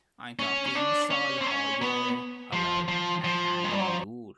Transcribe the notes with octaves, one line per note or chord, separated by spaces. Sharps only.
C#4
C#4
D4
C#4
C4
C#4
B3
F3
F3
F3
G#3
G3
F#3
F3